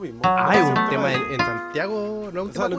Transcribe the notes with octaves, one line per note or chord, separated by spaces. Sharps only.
F#3
B3
A3
G#4
F4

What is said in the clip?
mismo. Ah, hay un tema de- en, en Santiago, no es un O tema sea, lo